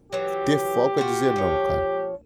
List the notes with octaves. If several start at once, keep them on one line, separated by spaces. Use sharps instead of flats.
E3 F#3 G4
F4 F#4
F3 C#5